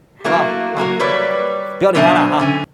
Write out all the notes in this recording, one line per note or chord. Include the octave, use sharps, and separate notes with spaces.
F#3 A3 A#3 E4 F#4
F#3 A#3 F#4 A#4
G3 B4 C#5 D5
B2 F#3 D4 C5 E5 G#5
D3 C#4 G#5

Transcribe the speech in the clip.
好不好？啊，不要理他了哈。